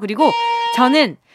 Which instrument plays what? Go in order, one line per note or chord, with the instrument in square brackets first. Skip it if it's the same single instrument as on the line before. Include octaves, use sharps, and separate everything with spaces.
[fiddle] A#4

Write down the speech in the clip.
그리고 저는